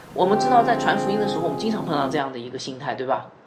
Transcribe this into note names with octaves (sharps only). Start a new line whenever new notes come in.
D3 F3 G#3 C4 G4
G#4
C3 F3 G#3 C4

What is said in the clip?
我们知道，在传福音的时候，我们经常碰到这样的一个心态，对吧？